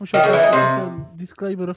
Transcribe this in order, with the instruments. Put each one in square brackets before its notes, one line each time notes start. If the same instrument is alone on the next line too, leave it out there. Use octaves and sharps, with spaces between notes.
[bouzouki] D#3
C#3
E3
D#4
C3